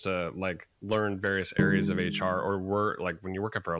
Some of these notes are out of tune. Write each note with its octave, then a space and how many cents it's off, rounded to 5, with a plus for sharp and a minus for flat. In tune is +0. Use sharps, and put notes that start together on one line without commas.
D#3 +0 G3 +30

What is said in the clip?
to like learn various areas of HR or were like when you're working for a